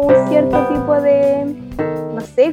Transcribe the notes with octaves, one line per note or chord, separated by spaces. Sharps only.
C3 G3
B3 G5
D#3 A4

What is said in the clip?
un cierto tipo de, no sé,